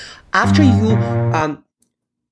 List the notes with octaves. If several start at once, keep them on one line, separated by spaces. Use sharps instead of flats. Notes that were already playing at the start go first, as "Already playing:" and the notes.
G2
A#2